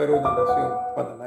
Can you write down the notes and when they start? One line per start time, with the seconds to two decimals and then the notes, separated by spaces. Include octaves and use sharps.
0.13 F5
0.25 D6
0.37 B4
0.49 F#5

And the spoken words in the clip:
era una nación. Panamá